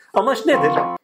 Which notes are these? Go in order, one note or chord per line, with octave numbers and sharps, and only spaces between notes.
A4
F3 C4 B5 C#6